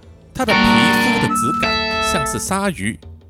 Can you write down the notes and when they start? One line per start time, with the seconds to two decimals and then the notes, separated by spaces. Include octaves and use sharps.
0.50 G3 A#3 D4 F#4 A#4
1.30 E6
1.64 A4 E5